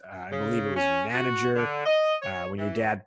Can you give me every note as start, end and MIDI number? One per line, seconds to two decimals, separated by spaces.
0.31 0.73 49
0.75 1.02 61
1.13 1.49 66
1.56 1.85 50
1.85 2.14 75
2.22 2.47 73
2.58 2.83 52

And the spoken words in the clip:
uh, I believe it was your manager uh, when your dad